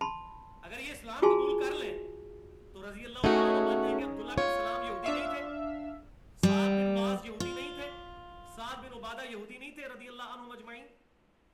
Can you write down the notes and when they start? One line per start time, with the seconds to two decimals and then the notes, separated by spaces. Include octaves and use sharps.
0.01 A5 B5 C6
1.22 F4 F#4 G#4 G#5 A5 C6
3.24 A3 C#4 D#4 F#4 G#4
4.38 F4 C#5
5.04 D4 E5 F5
6.43 G3
7.40 F4